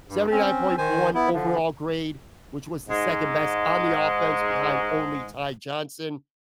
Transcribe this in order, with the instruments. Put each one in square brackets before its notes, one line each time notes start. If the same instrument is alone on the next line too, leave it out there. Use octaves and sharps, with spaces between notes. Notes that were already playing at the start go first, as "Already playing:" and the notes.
[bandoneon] G2
C4 C#4
D#3 C5 G#5
B3 E4
D3 F3
[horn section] G#2 G#3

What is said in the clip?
79.1 overall grade, which was the second best on the offense behind only Ty Johnson.